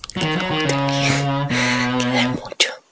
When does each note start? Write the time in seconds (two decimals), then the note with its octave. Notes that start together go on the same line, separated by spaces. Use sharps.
0.17 F#3
0.22 D#3
0.36 F#3
0.51 D#3
0.64 C#3
1.51 B2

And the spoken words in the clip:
que me guste a mí. que ya es mucho,